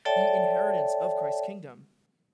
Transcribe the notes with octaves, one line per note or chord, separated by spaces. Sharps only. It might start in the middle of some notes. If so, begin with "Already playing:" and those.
A4 C#5 D5 E5 G5 A5